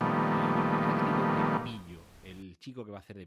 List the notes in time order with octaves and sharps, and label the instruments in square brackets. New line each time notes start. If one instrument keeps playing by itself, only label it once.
[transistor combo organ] A#2 D#3 F3 G3 A3 B3